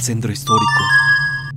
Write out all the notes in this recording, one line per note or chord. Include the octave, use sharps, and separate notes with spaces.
D6
A#5
A6
C6
G#6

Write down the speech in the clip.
centro histórico.